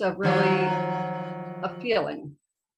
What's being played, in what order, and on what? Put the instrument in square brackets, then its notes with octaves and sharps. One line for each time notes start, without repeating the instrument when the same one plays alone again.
[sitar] D#3 F3 F#3